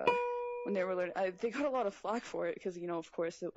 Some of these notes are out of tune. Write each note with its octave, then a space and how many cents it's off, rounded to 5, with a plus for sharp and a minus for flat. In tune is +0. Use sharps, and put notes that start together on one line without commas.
B4 -30